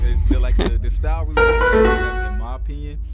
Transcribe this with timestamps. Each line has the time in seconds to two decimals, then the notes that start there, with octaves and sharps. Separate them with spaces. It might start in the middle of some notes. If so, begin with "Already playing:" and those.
1.37 A#4
1.49 A#4
1.61 B4
1.73 A3
1.85 F#4